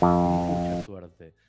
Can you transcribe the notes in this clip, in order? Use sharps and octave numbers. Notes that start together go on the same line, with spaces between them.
F2